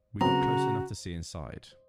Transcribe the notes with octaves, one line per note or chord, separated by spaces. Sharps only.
C#3 F#3 B3 C4 F#4 A#5